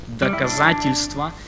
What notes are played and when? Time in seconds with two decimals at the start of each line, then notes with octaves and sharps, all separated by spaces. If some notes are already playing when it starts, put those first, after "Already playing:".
0.22 G3
0.33 E4
0.44 D4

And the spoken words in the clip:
доказательство